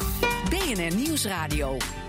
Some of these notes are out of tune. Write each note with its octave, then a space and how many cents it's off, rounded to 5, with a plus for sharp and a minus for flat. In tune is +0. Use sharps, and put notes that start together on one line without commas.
A#4 +45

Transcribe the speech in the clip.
BNR Nieuwsradio.